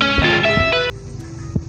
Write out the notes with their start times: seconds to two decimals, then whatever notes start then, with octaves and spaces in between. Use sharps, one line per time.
0.02 C#4
0.22 D#2 F4
0.44 E5
0.72 B4